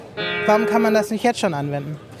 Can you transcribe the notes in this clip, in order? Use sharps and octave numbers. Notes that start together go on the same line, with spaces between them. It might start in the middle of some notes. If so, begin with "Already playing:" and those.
F3 G#3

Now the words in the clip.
warum kann man das nicht jetzt schon anwenden?